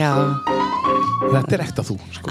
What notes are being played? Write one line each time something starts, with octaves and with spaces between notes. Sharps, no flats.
D3 G3 C4 D#6
D3 G3 C4 A#5
B5
C6
D3 G3 C4 C#6
D3 G3 C4